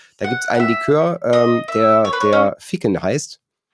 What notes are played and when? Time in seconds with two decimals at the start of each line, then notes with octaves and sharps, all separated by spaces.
0.24 F#5
0.55 F#5
0.60 E5
1.33 D#5
1.68 E5
2.05 C#5
2.13 B4
2.21 C#5
2.33 C#4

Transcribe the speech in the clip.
Da gibt's einen Likör, ähm, der, der Ficken heißt.